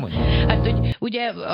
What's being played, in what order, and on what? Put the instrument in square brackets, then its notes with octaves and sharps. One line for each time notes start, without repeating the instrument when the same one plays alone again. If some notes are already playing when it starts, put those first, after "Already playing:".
[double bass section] A#1 D#2